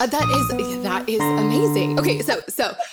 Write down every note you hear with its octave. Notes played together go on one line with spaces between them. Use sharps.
A#1 D#6
B3
D3 A#5 C6 A#6